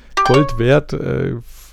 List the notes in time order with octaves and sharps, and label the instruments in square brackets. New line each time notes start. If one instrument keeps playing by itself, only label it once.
[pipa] G4
G5
C#5